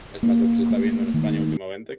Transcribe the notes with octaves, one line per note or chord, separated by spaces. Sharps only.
A#3
A3
D#3